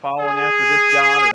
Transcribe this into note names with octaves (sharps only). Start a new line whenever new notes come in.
G#4